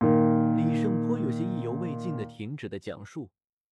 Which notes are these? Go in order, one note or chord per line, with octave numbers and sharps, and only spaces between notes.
A#2 D#3